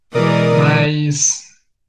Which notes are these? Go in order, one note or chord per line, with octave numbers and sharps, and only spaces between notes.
B2 E3 G#3 A#4 D5 D#6